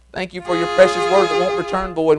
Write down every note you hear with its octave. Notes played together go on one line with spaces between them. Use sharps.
F4 G#4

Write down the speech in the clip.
Thank you for your precious word that won't return void.